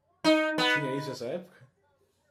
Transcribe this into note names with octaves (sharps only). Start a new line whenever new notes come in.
D#4
B3